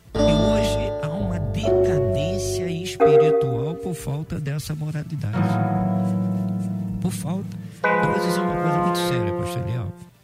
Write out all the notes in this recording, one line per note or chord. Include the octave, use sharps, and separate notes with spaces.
G#1 A2 A3 D4
G1
F#4 C#5 E5
C#4 G4 A#4 F5 D#6
A2 D#3 E3 F#3 A#3
F3 G#3 B4